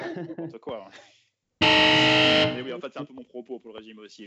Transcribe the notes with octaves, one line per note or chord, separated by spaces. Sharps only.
D#4 A4